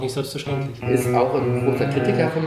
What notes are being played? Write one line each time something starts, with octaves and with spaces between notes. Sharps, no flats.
C#3
B2
B2
C#3
B2
B2
C#3
B2 D#3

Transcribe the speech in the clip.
nicht selbstverständlich. Ist auch ein großer Kritiker von